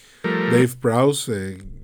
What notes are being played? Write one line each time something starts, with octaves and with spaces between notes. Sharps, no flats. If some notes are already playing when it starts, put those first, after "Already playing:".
F3 G3 A3 A#4